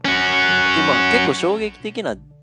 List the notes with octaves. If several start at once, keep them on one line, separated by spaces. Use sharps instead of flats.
C#4 F#4